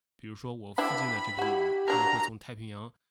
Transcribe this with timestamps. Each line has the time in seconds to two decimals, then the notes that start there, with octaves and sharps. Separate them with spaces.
0.78 D4 E4 G4 B5
1.39 E4 F#4 G4
1.88 F#3 D4 A#4 A#5